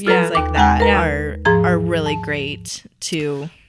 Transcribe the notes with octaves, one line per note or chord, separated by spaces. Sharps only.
F4 A4 B4 A#5
D#2 D6
D#2 G#3 F#5 G#5
A#4 B4 A#5
G#2 F3 G#4 A#5 G#6
A5